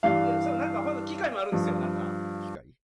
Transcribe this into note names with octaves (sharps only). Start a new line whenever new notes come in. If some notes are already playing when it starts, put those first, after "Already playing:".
G2 E3 G3 F5
G2 F3